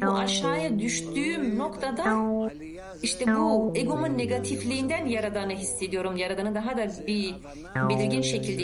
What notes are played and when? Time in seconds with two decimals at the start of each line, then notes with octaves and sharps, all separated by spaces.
0.02 G3
0.43 E3
1.24 G3
2.05 A3
3.27 A3
3.69 E3
3.95 C3
4.23 G2
6.13 A2
7.75 C3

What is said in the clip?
bu aşağıya düştüğüm noktada işte bu egomun negatifliğinden Yaradan'ı hissediyorum. Yaradan'ı daha da bir belirgin şekilde